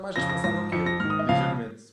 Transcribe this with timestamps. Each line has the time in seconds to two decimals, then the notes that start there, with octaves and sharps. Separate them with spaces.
0.16 F2 C#3 F3 A#6
0.29 A#6
0.44 G#2 F3 A#6
0.72 F2 F3 C#7
0.86 A#6
1.00 G#2 D#3 F6
1.10 D#6
1.19 D#5
1.29 C#2 C#3 F3 F5